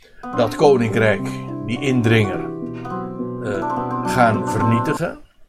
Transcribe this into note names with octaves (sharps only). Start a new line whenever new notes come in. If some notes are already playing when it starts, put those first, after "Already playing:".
B3
C4 D4
G3
G3
C3
D4 E4
D4 F#4
D4 F#4
F#4
E3 G4
B2
B3
F#3 C4
B2
B2
E4
D4
C4
B2 B3
C4
F#3 D4
B2 C4
D4
B2 C4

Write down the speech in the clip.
dat koninkrijk, die indringer, uh, gaan vernietigen.